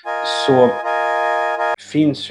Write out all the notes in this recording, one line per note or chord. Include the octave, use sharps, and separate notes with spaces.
F4 A#4 D#5 G#5
F4 A#4 D#5 G#5
F4 A#4 D#5 G#5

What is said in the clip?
så finns